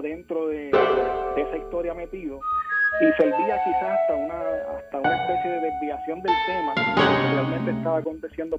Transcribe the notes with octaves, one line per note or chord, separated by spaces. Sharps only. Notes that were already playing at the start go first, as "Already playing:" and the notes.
G4 A4 C5 D5 E5 F#5
D#6
G#6
D#5
C5
A5
F#5
E5
C#5
F#5
A4 A5
B2 A#3 F5
G#3 C#4 D#4 G4 C#5 D#5 F#5
C3
A3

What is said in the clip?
dentro de, de- de esa historia metido y servía quizás hasta una hasta una especie de desviación del tema de lo que realmente estaba aconteciendo